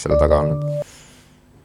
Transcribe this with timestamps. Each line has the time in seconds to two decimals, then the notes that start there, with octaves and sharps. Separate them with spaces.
0.11 D2 D5
0.31 D3 D5
0.50 D3